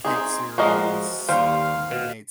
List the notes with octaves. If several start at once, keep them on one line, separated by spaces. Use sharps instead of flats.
C4 D#4 G#4
F3 G#3 F#4 A#4 D#5
D#2 G3 C5 F5
B2